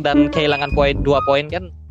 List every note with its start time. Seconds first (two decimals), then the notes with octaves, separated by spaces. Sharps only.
0.14 D4
0.33 C#5
0.50 D#7
0.71 A1
0.94 G1
1.16 D#6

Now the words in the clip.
dan kehilangan poin dua poin kan